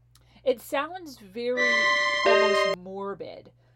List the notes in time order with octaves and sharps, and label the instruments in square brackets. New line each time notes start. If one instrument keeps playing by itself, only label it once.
[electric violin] D5 B6 [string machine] C6
[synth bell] G4 D5 [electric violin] D#5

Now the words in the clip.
it sounds very almost morbid